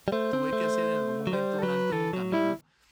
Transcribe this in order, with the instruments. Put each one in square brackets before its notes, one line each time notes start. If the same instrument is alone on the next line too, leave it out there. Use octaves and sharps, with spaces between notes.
[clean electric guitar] G3
[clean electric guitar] A3 [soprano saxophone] C5
[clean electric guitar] C4
A3
F#3
[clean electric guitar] G3 [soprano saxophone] C5
[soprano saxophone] A4
[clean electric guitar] F#3 [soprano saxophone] B4
[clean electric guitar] E3 [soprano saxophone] A4
[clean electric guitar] F#3
[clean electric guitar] G3 [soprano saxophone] E4